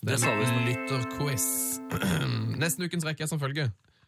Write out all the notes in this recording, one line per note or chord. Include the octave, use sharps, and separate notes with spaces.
C4 A4 C5 E5 A#5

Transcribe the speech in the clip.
Det Det er sa du i en lytterquiz. Nesten ukens rekke er som følger.